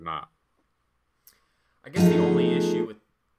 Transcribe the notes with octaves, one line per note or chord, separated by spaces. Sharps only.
F3 A3 B3 D#4 G#4